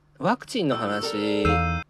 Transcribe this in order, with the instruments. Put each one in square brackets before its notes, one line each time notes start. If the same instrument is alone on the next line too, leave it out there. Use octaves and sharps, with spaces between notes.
[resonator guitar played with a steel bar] A2 F#3 [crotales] E6
[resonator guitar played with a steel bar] G3 A4 A#4
[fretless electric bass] E2 [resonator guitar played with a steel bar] D#3 F5 [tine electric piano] E6 [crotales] G6 C7 D#7